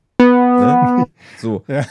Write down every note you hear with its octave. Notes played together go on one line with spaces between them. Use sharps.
B3